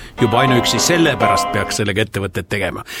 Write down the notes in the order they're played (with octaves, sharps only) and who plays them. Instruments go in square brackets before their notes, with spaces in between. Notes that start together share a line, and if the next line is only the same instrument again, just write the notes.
[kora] B3 D4
[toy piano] B4 F5 C6
[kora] G#3 C4
[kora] B3 D4 [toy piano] G4
[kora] G#3 C4 [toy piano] B4 F5 C6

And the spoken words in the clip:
juba ainuüksi sellepärast peaks sellega ettevõtted tegema.